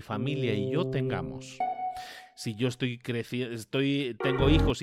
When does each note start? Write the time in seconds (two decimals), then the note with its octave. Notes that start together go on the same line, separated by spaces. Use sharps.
0.13 C3
1.60 F#5
4.20 F#4 G4 A#4
4.39 F1 D#3 C#4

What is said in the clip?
familia y yo tengamos si yo estoy creciendo, estoy, tengo hijos